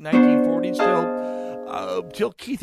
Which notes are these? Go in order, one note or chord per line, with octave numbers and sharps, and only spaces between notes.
B3 D4 F#4 B4 C5
G#4 C5 D#5 F5 A5 F6